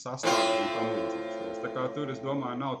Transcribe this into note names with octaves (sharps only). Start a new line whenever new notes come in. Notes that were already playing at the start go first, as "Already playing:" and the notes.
A2 C4 F4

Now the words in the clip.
sastāv un tam līdzīgas lietas. Tā kā tur, es domāju, nav